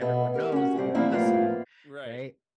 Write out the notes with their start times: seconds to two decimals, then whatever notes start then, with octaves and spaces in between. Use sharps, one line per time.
0.01 B2 B3 E5
0.34 G4 A#4
0.52 C#4 F#4
0.76 C3 G3 C4
0.95 F3 G3 A#3 C4 E4
1.10 A2 F3 A#3 B3 F4